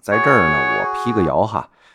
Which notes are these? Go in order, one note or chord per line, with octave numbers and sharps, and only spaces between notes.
F#4 G#4 C#5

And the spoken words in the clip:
在这儿呢，我辟个谣哈，